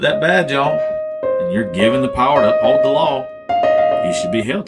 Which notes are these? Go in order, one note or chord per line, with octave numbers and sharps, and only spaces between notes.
D#5
D#5
C5
C#5
D#5
D#5
F5
D#5
F5
D#5